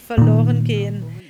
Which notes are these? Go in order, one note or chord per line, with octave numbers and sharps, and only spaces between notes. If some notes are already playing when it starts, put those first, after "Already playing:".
A#2 D#3